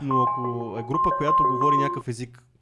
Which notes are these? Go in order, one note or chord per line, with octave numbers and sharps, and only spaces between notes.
C6
G#5
F#4
G#5
G#5
C6
C#5
C6
F#4
C6
F4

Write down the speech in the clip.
Но ако е група, която говори някакъв език,